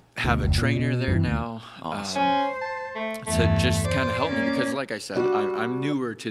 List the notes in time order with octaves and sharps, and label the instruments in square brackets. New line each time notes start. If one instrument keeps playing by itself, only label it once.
[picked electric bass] D2 B2
F1 C#2
A#2
B2
G2 D#3 E3
D2
[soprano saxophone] C#4 [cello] C5
[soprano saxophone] A5
A3
[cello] E2 G2 [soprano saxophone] A3
[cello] C5 [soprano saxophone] D5
[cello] A#3 C#4
[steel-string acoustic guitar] G3 D4 F#4